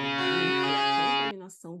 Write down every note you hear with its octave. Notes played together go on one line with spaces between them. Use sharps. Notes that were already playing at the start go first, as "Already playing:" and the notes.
Already playing: C#3
F#4
G#4